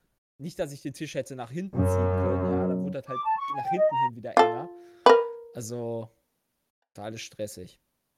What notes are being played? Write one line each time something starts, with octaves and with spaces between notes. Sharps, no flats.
F#2
D6
A5
C#6
G#5
G5
D#5
A#5
F4 A4
A#4 B4